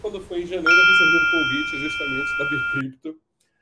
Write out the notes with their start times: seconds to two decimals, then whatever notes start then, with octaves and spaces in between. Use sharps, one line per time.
0.66 F6 D7 E7